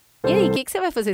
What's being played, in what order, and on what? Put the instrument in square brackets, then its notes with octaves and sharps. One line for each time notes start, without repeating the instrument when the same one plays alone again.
[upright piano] C2 C3 E3 G3 A4 C5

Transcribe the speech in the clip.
E aí, o que, que você vai fazer?